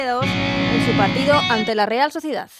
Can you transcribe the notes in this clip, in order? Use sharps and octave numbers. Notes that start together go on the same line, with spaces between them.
A1 F#3 B3 C#4
F#4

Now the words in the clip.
a dos en su partido ante la Real Sociedad.